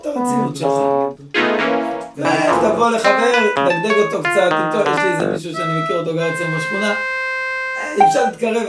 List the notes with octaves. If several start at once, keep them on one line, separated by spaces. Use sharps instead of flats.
B3
C#3
A3 B3 D#4 F4 G#4
E3 A#3 C#4
E3 D7
D2 A#2 E3 F3
C4
B4
C#3
A5
C#5
F4
D#3
D3
D4
G1
E5
C5
G5